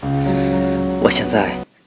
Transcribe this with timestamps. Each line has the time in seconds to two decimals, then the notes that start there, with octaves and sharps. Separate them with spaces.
0.02 C#2
0.26 F#3
0.51 F#3
0.75 F#3
1.00 B3
1.25 B3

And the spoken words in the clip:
我现在。